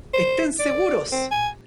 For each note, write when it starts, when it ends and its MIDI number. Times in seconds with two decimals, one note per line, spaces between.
0.14 0.45 72
0.59 1.04 74
1.12 1.26 60
1.31 1.48 80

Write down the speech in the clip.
estén seguros.